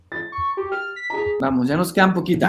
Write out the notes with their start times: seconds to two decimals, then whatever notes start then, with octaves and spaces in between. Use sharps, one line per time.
0.12 A6
0.32 C#6
0.57 G4
0.72 F6
0.96 B6
1.10 G#4 A#5